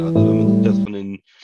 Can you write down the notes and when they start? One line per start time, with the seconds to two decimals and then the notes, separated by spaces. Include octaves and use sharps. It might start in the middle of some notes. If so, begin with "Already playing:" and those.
Already playing: E3
0.15 A2
0.45 G3